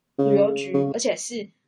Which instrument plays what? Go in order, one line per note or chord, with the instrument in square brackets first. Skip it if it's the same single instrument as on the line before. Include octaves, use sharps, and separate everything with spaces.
[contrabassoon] C#3
C#3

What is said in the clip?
旅游局，而且是